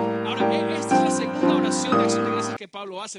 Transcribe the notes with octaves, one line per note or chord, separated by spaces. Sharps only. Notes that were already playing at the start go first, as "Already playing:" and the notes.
Already playing: A2 G3 A#3 A#5
A2 G3 A#3 G5
G2 F3 C4 G5
G2 F3 C4
A2 G3 A#3 D#6